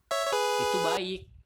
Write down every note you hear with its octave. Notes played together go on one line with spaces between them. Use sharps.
C#5 E5
C#5
G#4 B4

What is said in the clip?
itu baik